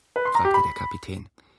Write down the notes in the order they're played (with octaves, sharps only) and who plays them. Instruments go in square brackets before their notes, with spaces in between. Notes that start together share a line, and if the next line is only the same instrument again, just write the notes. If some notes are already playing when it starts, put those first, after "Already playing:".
[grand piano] B4
C6
A#5
G4
B5